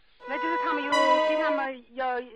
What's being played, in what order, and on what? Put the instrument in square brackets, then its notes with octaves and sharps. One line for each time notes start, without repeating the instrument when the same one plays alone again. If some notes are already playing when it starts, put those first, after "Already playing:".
[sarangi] B4
[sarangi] D#4 [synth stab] B5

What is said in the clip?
那就是他们又给他们要